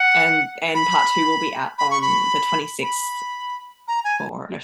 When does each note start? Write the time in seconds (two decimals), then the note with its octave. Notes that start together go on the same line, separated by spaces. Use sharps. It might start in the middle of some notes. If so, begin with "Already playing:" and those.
Already playing: F#5
0.74 B5
1.78 B5
1.91 C#6
2.02 B5
2.82 B5
3.88 A#5
4.04 G#5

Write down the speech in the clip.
And and part two will be out on the 26th for yes.